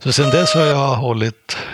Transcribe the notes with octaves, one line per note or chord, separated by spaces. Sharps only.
D#5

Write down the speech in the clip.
Så sen dess har jag hållit